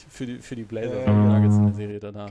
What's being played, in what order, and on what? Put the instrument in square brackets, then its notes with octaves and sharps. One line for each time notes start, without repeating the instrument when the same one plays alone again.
[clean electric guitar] G#2